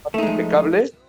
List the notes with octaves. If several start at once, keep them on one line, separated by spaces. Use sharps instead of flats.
F3 G#3 A3 D#4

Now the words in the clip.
impecable.